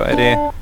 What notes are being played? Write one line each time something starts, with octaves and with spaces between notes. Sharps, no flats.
D4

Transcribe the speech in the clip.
Är det